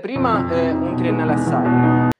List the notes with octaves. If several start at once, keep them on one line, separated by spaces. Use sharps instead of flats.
F2
F2
C3
D#4
B2
G#3
E2
E2
B2
D#4